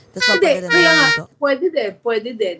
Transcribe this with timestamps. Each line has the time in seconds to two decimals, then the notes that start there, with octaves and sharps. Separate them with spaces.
0.21 B4
0.70 A#4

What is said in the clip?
Tapos Hindi, papadala na kaya lang nga, dito? pwede din, pwede din.